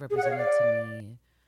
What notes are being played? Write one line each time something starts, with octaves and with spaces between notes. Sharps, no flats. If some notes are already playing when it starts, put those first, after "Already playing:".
G#4
F#5
C#5
F5
D5